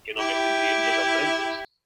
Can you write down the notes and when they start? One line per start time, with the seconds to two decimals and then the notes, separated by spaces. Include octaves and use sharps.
0.18 E4 G4